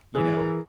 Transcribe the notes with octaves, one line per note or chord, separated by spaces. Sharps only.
E3 G#4
A#4